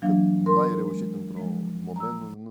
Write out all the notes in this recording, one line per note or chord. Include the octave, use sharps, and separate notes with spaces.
E3 F#3 A#3 D4 F5
A#4 C6
G#3
F3 G#3
A#5 E6